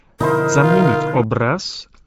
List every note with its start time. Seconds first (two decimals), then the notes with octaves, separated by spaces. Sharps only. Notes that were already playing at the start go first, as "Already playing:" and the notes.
0.20 B2 D3 F3 D#4 E4 A#4 C5
0.63 F4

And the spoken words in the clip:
Zaměnit obraz